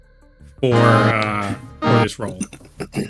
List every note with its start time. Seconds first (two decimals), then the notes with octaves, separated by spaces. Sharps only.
0.71 A#2 G#3 C4 D#4
1.82 A#2 G3 A#3 D#4